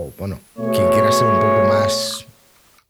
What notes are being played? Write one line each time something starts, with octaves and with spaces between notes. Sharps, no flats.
B2 A3 G#4 C#5